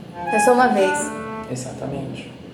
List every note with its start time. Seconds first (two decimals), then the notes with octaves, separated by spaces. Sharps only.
0.13 F3
0.26 G#5
0.53 D#2
0.78 D4
0.98 A3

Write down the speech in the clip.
É só uma vez. Exatamente,